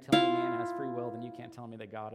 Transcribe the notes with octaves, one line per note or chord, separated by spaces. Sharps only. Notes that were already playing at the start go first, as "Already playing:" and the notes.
E4 F4 F5